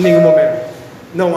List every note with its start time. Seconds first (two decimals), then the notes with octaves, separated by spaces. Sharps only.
0.04 D#5